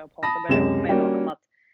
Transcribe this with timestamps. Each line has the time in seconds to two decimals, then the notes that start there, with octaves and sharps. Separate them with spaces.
0.23 A5 B5 D#6 A#6
0.49 C#2 F#2 C3 G#3 G4 E7
0.89 G3 A#3 C#4 F#4 C#5 G5